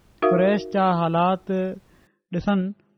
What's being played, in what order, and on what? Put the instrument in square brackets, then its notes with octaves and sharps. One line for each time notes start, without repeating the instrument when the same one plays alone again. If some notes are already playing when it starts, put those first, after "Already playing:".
[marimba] D#4 F#4 A#4 E5 F5 D#6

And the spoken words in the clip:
कु्रैश जा हालात ॾिसनि